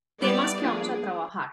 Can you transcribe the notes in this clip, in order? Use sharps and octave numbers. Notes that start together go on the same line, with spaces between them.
G3 B3 E4 D5
F3 A#3 D4 G#4